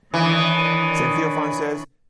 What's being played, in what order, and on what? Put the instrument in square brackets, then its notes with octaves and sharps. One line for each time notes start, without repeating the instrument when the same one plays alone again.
[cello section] D#3 D4 [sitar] E3 [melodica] C#5 B5 [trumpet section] D#6